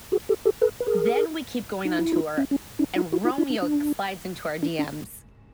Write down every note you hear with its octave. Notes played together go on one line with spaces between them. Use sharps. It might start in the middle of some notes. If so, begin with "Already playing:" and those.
F#4 G#4
G4 A4
G4 A4
A4 B4
B4
G#4 A#4
D#4
E4
D#4 F4
C#4
C#4
C#4 D#4
D#4 F4
E4 F#4
D#4 F4
D4 E4
D4
D4
D4
D4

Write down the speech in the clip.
then we keep going on tour and Romeo slides into our DMs